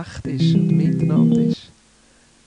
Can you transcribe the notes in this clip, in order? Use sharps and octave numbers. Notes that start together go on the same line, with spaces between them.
C3
E3
G3
E3
C3
E3
A#3
A#3